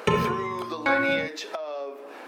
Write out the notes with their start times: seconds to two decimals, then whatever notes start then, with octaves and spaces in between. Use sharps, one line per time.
0.07 A#2 A4 C6
0.86 C#4 F#6 C#7